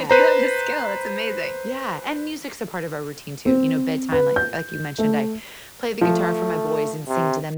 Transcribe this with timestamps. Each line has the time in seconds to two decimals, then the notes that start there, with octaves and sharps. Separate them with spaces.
0.10 B4 C5 A#5
3.46 C4
4.12 B4
4.36 G6
4.99 A3
6.01 F3 A3
7.08 C3